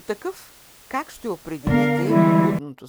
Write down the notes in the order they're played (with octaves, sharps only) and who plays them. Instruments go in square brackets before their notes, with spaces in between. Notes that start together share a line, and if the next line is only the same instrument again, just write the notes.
[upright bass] D3 B3 [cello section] D4 A#4 F5
[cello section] E3 G3 G#3 [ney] E4